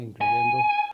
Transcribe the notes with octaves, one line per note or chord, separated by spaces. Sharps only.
G#5